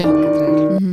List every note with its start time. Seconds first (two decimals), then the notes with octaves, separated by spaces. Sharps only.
0.04 D#3 D5
0.26 D#3
0.47 D#3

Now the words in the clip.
tengo que traerlo.